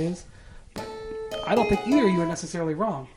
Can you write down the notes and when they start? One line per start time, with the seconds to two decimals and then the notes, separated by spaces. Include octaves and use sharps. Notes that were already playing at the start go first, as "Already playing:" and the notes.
0.78 A4
1.31 D#5
1.57 G#4
1.73 F#5
1.92 E4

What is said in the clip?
is, but I don't think either of you are necessarily wrong.